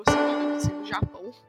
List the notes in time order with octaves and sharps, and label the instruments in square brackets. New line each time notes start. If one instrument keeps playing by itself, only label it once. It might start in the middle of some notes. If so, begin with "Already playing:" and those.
[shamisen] D4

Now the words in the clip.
assim, digamos assim, do Japão.